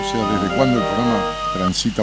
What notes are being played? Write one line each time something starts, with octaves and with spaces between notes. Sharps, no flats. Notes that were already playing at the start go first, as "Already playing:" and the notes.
Already playing: G3
F2 D#5
G3 F5
D#3 D#5
A#3